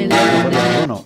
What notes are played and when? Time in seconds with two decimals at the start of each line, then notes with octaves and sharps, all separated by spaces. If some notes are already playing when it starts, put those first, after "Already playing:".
Already playing: F3 A#3
0.10 A2 E4
0.32 F3
0.53 A#2 F3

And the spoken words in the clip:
el debut No, perdón, de, no,